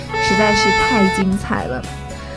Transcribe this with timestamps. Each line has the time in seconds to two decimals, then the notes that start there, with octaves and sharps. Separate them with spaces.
0.12 A4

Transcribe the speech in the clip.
实在是太精彩了。